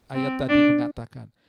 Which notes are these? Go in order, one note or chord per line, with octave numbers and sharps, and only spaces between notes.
C4
D4